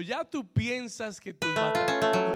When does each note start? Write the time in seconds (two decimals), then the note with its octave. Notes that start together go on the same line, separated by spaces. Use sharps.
1.42 B4
1.56 A3
1.75 F4
1.88 C#4
2.02 A3
2.13 F#3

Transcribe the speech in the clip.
ya tú piensas que tus batallas, cuando